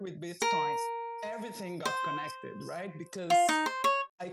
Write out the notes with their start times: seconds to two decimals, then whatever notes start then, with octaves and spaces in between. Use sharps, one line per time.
0.42 A#4
1.85 C5
3.30 F4
3.49 D#4
3.66 C5
3.84 C#5